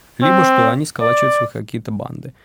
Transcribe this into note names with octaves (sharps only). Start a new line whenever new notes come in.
C4
D5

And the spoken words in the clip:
либо что они сколачивают свои какие-то банды.